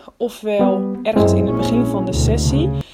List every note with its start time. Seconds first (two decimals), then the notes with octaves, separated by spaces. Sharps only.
0.59 G3 B3
1.16 F#2 G#3 C4 E4
1.47 A#1 C#4
2.10 D2 B2
2.47 C#3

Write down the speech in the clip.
ofwel ergens in het begin van de sessie,